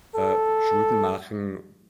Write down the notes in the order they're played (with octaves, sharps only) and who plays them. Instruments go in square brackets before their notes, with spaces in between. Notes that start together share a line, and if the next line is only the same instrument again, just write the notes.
[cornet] A4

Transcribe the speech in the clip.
Schulden machen